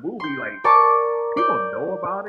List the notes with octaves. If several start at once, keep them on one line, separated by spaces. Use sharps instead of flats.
C6 G6
A#4 D5 A5 C#6 D6
D5 G6